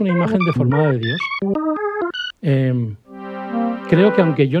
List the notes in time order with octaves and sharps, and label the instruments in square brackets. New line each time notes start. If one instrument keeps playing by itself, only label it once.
[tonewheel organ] C5
A3
D6
B2
A#4
A6
C#6
G3
D#4
G#4
F4
F#6
[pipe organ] G3 C4 G4
[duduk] A#3
B4